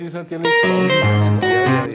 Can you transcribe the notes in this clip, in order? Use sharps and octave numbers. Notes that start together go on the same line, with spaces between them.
A#4
F#3
C5
G#2
F#4
C3